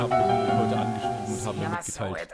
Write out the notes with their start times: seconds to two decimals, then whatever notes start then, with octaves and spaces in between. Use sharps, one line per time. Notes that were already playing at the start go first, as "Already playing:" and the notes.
Already playing: B2
0.11 E5 F#5
0.20 G3
0.29 F5 G5
0.48 A2 F5 G5
0.76 A2 F#5 G#5
1.03 B2 F5 G5
1.30 B2
1.57 E3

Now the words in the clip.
haben mich nämlich heute angeschrieben und haben mir mitgeteilt,